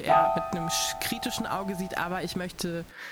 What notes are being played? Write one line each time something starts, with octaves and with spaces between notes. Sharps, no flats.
E5 F#5 G5 A5 D#6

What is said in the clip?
eher mit einem kritischen Auge sieht. Aber ich möchte